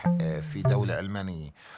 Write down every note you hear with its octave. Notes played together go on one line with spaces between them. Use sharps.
F3
E3
D#3
D3
C3
A#2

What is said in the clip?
آه، في دولة علمانية.